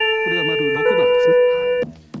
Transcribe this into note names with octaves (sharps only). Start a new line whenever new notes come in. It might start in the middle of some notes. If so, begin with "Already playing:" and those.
Already playing: A4 A6 D7 F7
A4
B4